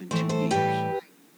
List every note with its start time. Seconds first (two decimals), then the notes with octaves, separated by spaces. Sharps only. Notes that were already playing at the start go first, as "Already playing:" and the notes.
0.11 A2 E3 A3 C5
0.29 A4 C5
0.50 A2 E3 G3 G4 B4